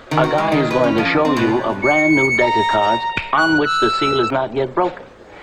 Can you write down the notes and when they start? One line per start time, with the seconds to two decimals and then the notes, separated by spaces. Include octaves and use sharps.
0.11 D#3
0.24 F#4
0.38 G#3
0.52 D#3
0.71 B4
0.84 C#4
0.98 F3
1.25 C4
1.37 B2
1.82 C#7
2.41 A#5
3.37 F#6
3.65 E6